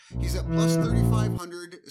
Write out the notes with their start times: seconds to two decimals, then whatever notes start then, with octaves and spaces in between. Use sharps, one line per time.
0.12 B1
0.48 E3
0.87 A#1